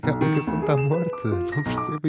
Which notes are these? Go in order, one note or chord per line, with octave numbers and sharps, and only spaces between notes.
B1
D#3
E7
D2
G#4
E7
B4
D6
F4
A#6
B1
D6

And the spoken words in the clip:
que a aplicação está morta? Não percebo,